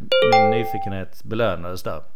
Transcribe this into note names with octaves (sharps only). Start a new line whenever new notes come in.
C5
A4
G5